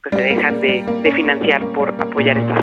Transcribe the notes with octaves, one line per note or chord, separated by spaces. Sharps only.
G3
A#3
A#3
G3
A#3
C#4
A#3
G3
A#3
G3
A#3
A#2
A#2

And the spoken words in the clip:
que se dejan de, de financiar por apoyar estas